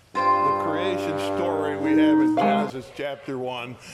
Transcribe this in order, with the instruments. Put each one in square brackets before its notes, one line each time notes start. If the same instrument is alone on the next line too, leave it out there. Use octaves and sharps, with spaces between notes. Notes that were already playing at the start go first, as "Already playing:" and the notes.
[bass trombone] G2 [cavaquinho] F4 C5 G5
[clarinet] D#4
[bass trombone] C3 [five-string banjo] G#3 F5